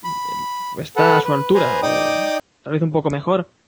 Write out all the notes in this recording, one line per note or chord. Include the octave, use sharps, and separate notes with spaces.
B5
A4 B4 F#5
B4
B4 C5 G#5 A#5
D#4 D5 G5 D6 D#6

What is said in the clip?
eh, está a su altura, o tal vez un poco mejor,